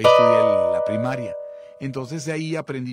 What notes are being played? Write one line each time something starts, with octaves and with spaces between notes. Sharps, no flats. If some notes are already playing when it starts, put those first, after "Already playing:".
B4 D5 D#5 A#5